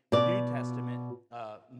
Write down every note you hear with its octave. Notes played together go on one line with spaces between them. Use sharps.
B2 D5